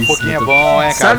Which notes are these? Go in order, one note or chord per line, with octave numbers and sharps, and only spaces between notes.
F7
F#6
C#6
D7
E5
A#5